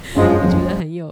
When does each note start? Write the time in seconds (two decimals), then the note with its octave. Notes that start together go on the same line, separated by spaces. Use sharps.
0.16 F#2 C#3 F3 G#3
0.30 F#2
0.44 F2